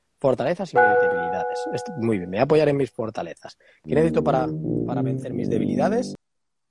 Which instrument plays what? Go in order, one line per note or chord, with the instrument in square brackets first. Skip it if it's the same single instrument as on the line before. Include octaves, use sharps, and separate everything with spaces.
[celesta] B4 F#5 G#5 F#6
[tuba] D#2
D#3
A#1
C3
G1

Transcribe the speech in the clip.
fortalezas y mis debilidades? muy bien, me voy a apoyar en mis fortalezas. ¿Qué necesito para, para vencer mis debilidades?